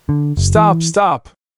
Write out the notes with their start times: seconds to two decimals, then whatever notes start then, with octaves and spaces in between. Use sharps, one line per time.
0.09 D3
0.37 F#1
0.56 E3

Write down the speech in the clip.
Stop, stop!